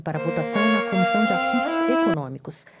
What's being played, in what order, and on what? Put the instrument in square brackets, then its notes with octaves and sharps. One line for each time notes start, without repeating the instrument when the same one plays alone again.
[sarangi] A#3 [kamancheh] C5
[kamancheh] C#5
F5
[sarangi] C4
E4